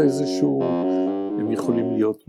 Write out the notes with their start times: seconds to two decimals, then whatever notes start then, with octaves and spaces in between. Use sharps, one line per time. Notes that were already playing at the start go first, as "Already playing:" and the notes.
Already playing: F#2
0.60 F2
0.83 F#2
1.06 G2
1.30 G#2
1.47 G2
1.64 F2
1.81 F#2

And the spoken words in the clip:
איזשהו, הם יכולים להיות